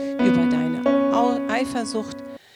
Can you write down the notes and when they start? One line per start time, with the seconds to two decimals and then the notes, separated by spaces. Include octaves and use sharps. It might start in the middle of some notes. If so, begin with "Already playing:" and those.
Already playing: C#4
0.19 B3
0.86 C#4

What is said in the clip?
über deine Eifersucht.